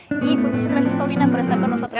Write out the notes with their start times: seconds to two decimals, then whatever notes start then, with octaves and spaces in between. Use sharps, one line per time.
0.11 D4
0.21 A2 B3 C#4
0.38 A3 B3
0.53 A2 A3 B3
0.69 B3 C#4
0.85 F3 C4 D4
1.16 F3 B3 C#4
1.32 A#3 C4
1.47 A2 F#3 G#3
1.67 A#3